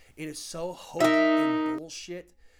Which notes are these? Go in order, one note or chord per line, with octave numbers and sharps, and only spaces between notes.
D#4 A#4 E5